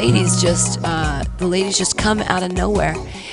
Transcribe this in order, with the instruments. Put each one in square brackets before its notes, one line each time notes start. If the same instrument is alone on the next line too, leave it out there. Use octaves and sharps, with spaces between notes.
[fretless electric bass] A#2 F#3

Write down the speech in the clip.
ladies just uh, the ladies just come out of nowhere.